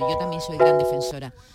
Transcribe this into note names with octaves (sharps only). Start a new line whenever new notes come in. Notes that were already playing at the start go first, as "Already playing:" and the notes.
Already playing: B4 D#5 G5 B5
F#4 B4 E5 G#5